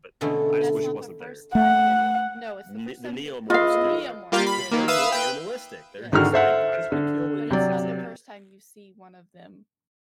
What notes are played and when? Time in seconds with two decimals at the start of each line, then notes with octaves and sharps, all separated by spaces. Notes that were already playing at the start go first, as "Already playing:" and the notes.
0.21 B2 D3 E3 G#3 A3 C#4
1.55 A3 F#5
3.50 C#2 E4 F4 D#5 F5
4.32 G3 A#3 F4 G4 F5
4.46 B5
4.72 D#3 A#3
4.88 B4 E5 F5 D#6 E6
5.12 B4 G5
6.12 G#1 D3 D#3 G#3 F#4 F6
6.32 A4 C5 E5 F#5
6.92 D3
7.50 C3 F#3 D5